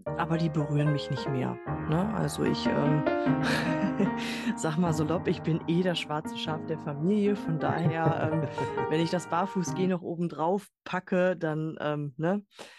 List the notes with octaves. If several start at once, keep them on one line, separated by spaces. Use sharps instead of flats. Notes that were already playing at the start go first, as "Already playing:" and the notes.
D#2 D#3 A#4 D5
C5 D#5
A#4 D5
D5
G#4 C5
A#4
F4 G#4
F1 D#2 D#3
A#3
A#3 D4
C4 D#4
D4 F4
D2 C3 D#3 C4
C4
A#3
C4 D#4
C4
A#3
G1 F2 D#3
A#3
G#1 G#2 D#3
C4
A#3
C4
G4
F4 G#4
G4 A#4
A#1 G#2 D#3 A#4 D5
A#4 D5
A#4
G#4
G4 A#4
C3 D#3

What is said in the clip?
aber die berühren mich nicht mehr. Ne? Also ich ähm, sag mal salopp, ich bin eh das schwarze Schaf der Familie. Von daher, ähm, wenn ich das Barfußgehen noch oben drauf packe, dann ähm, ne,